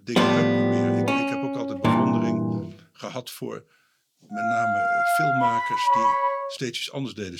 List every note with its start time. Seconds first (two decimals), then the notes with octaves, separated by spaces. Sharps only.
0.16 A2 F3 G3 B3
1.08 C#4
1.84 G2 A#2 E3
4.32 F5
5.41 B5
5.86 C#5